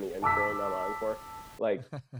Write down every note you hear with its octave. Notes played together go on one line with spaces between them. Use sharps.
A5 D6 E6 B6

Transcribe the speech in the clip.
the intro Numb Encore. Like,